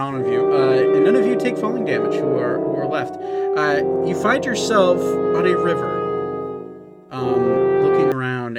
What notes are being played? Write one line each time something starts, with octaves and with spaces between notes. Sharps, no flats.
G2 D#3 F#3 G4
G#4
A4
E4
F#4
G4
F2 C3 D#3 F#3
G#4
F2 C3 D#3 F#3 G4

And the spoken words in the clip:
on of you. Uh, and none of you take falling damage who are who are left. Uh, you find yourself on a river um looking around